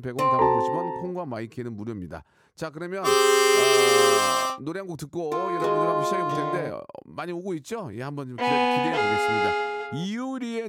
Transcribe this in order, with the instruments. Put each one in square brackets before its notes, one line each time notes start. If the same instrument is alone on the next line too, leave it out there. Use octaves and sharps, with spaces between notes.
[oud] C4
[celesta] F#4 A4 [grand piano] A5 A#5
[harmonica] C4 C5 D6 [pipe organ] G4 G#4
[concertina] F4 [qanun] A4
[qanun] G#3 F#4 G#4
D3 D#3
[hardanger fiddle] B3 G#5
G#4 F5